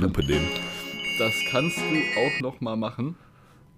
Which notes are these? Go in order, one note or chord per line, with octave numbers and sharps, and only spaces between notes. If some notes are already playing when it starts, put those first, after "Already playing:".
F#7
F3 G#3 C#4 G#4 C#7 F7
F#7
C#7 F7
C#7 F7
D#7 F#7
D#7 F#7
F3 G#3 B3 F4 G#4
B6 D#7
A#6 C#7